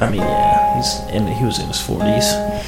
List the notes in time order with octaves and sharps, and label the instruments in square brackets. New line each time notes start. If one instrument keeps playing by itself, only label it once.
[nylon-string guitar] G#3 C5 [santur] C4 C#4 D#6
[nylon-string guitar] G#3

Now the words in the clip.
I mean, yeah, he's in. He was in his forties.